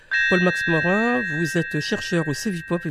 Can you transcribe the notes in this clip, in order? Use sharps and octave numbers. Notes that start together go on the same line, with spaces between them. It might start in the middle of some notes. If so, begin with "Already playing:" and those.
G6 G#6 A#6 E7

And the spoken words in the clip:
Paul-Max Morin, vous êtes chercheur au CEVIPOP et